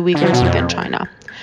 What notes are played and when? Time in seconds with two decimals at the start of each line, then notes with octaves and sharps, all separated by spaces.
0.14 D3
0.23 F#3
0.33 B2
0.42 F2